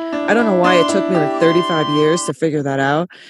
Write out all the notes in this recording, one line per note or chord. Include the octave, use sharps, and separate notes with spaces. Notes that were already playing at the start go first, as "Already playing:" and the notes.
Already playing: E4
D4
D4
E4
D4 C6
E4
G4
D6
C6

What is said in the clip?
I don't know why it took me like 35 years to figure that out.